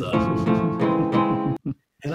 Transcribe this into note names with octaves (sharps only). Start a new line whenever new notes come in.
A2 F3 A3 C#4
A2 F3 A3 C#4
C#3 E3 G#3 C4
C#3 E3 G#3 C4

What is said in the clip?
ugly. and